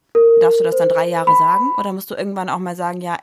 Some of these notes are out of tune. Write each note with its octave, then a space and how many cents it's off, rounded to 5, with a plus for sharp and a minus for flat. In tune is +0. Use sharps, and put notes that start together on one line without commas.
A#4 -15
C5 -20
B5 +10